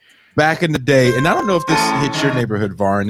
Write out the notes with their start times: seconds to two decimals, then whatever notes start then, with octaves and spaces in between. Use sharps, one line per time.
1.04 C5
1.68 A2 E3 A3 C#4 E4 A4
2.14 D3 G#3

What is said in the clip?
back in the day, and I don't know if this hits your neighborhood, Var, and